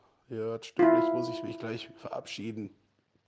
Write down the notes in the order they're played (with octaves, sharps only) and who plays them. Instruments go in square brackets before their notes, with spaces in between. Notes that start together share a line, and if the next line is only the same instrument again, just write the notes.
[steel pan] E4 F4